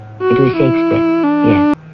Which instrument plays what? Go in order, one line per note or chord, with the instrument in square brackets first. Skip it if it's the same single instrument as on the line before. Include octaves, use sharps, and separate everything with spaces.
[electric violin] F#4
E4
D4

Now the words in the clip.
It was Shakespeare, yes,